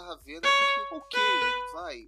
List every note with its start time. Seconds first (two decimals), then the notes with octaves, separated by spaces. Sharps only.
0.43 C#5
1.14 B4